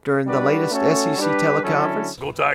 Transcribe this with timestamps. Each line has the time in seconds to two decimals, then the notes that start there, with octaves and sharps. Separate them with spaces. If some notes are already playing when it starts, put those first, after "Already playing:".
0.25 G3 D4 F#4 B4 D5
0.70 A3 C#4 F#4 A4 C#5
1.17 G3 D4 G4 B4
1.63 D3 F#3 C#4 E4 A4